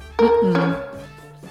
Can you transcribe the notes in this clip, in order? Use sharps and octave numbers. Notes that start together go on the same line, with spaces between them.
A#4
C#4